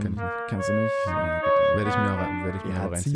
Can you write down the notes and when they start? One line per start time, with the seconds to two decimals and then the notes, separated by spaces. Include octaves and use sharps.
0.18 A#3
0.58 C#5
1.07 D#4
1.43 C#5
1.85 B3
2.17 D4
2.48 A3